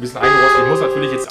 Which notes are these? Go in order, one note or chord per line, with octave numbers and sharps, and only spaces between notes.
G4 G#4
C5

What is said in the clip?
bisschen eingerostet. Ich muss natürlich jetzt,